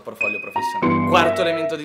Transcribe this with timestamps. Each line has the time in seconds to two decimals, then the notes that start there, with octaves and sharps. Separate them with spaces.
0.21 D#7
0.56 A#5
0.82 G2 E3 B3 C6 C#7
1.21 A#4 E5 A#6